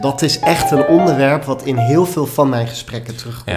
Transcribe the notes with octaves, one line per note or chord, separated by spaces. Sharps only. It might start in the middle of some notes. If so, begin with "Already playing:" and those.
Already playing: F#5
G#5
G5
D5
D#5
F5
F5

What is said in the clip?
Dat is echt een onderwerp wat in heel veel van mijn gesprekken terugkomt.